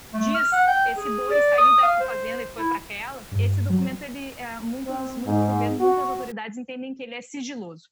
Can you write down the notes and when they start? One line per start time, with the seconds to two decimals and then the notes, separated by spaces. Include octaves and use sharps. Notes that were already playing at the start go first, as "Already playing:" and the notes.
0.14 A3
0.34 F6
0.52 F#5
0.67 G5
0.96 G#4
1.31 D5
1.58 D#6
1.83 F5
2.00 C5
2.57 E4
3.31 G2
3.70 F#3
4.87 C4
5.27 G#2
5.80 F#4